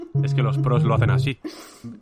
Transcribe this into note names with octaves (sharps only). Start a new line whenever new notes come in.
C#3
D#3
C#3
A2
C3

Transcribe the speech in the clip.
es que los pros lo hacen así.